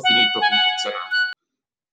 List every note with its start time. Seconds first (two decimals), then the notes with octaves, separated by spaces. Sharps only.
0.04 F#5
0.41 G#5
0.51 F#5
1.11 F#6